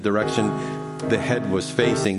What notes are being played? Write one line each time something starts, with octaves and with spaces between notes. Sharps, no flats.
C3 D#3 F#4 G#4
C3 D#3
C3 D#3 G4 A4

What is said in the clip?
direction the head was facing,